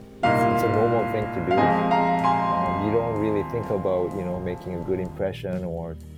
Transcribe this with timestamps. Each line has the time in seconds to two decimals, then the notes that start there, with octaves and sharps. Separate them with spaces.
0.23 C2 A#2 A#3 D#4 F5
1.51 F5
1.57 F2 F3 G#3 C4 D#5 G#5
1.91 F5 A#5
2.24 G#5 C6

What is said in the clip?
It's it's a normal thing to do. Um, you don't really think about you know making a good impression or